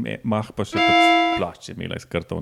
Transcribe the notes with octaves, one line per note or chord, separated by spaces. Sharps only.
E4 F5